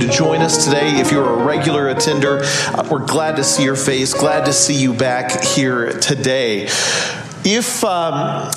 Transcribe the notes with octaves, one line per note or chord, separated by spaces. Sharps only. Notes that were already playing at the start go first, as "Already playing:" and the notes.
Already playing: F2 C3 F3 C4
C#4
G#4
D#3 A#3 D#4 G#4
A#4
G#4
G4
G2 F3 C4 F4
D#4
C#4
C5
A#4
G#2 F3 C4 D#4 F4
F4
A#4
D#3 G#3 C#4 C5
C#5
A#2 G3 A#3 D#4
D#3 A#3 D#4 D#5
C#5
C5
F2 D#3 G3 C#4
C#5
C#5
D#5
A#2 G3 C#4 C#5
C3 G3 C4 D#4
C5
C#5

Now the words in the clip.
to join us today. If you're a regular attender, uh, we're glad to see your face, glad to see you back here today. If, um,